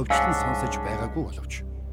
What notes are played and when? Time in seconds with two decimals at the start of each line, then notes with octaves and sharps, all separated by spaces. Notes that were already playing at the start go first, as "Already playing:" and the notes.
0.10 G#2 C#4 D4 F5 G#5 E6